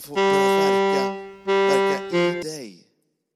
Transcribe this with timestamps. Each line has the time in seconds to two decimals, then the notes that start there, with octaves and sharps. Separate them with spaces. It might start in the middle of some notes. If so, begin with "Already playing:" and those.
0.17 G3
1.48 G3
2.13 F3